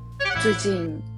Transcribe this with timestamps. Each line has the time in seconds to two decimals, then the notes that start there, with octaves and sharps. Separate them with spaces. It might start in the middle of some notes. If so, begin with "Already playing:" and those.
0.20 C#5
0.25 G4
0.30 F#5
0.35 E4